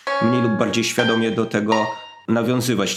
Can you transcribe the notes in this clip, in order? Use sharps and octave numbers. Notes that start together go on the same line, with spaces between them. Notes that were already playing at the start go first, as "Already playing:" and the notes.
C#4
G5
A#5